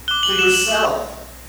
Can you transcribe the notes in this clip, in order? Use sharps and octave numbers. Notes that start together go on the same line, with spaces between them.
D6 F#6 G7
F#7
E7
F#7
F#7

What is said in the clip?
to yourself.